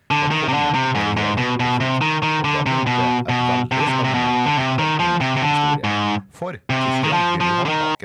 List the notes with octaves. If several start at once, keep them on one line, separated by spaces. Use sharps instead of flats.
D3
D#3
C3
D3
C3
G#2
G#2
B2
B2
C3
D#3
D#3
D3
C3
B2
B2
C3
D3
C3
C3
B2
D3
C3
D#3
F3
C3
C3
D3
G#2
C3
D#3
F3
F3
D3
D#3